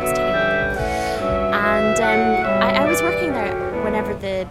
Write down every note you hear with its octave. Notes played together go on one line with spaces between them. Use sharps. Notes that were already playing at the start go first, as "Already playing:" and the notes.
Already playing: D3 F#3 B3 E5
G2 D3 G3 C#4
A2 E3 A3 C#4 F#5
G2 F#3 C#4 E5
F#2 C#3 E3 E5
A2 F#3 A3 F#5
B2 G3 C#4 E5
G2 E3 G3 D5
F#2 D3 F#3 C#4 G4
A2 E3 G3 B3 D4